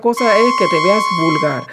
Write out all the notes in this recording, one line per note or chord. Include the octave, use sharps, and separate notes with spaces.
C6 C#6